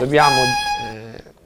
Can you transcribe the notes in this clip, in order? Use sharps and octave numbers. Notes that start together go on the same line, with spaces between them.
G#5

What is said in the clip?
Dobbiamo eh,